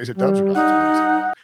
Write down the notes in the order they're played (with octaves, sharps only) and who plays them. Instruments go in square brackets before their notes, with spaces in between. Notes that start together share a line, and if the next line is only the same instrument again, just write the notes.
[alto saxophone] G3
[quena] D#4 [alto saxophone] F#5